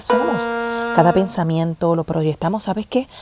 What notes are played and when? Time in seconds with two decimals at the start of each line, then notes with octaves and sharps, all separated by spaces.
0.10 A#3 B4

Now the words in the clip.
somos. Cada pensamiento lo proyectamos, ¿sabes qué?